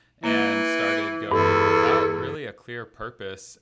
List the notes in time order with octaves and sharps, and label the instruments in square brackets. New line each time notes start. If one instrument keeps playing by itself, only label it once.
[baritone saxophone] E3 [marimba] A#3
[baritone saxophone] E2 [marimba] G2 E3 [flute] A4